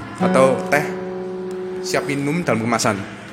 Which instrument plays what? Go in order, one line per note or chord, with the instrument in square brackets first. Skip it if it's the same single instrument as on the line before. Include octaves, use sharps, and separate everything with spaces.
[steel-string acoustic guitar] F#3 G3 F#4 G4 A4 C#5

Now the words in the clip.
atau teh siap minum dalam kemasan